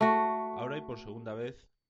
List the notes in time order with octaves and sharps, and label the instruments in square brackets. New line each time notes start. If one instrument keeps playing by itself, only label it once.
[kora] A3 F#4